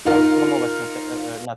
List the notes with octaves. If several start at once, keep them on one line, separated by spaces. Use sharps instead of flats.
D#4 F4 A#4